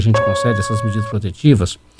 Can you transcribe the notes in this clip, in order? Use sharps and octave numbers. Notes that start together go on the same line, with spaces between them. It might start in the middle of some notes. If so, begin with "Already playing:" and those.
C#5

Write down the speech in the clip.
gente concede essas medidas protetivas,